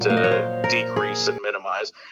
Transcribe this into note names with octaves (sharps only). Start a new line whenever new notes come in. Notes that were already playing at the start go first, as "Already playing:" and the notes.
Already playing: A#2 F#3
F5
D#5
C#5
C5
A#4
G#4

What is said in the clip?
to decrease and minimize